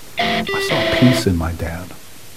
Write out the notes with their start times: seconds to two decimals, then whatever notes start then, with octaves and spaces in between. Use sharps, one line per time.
0.19 E2 F3 A3 G4 B4 F5
0.49 G4
0.70 E4 F4 C5 C#5 E5